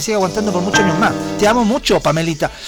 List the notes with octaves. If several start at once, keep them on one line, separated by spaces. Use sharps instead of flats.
G2
D#3 A5 G6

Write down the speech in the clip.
siga aguantando por muchos años más. Te amo mucho, Pamelita.